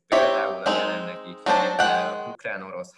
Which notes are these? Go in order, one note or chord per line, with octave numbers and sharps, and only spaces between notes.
C4 D#4 G4 C#5 E5
G#3 C4 D#4
F#3 C4 D4 C5 A5
D#3 G#3 F#5 G5